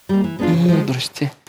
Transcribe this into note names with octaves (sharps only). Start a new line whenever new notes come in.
G3 A#3
E3
G#3 B3 D4 F4
C#3
F3 G#3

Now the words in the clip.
мудрості,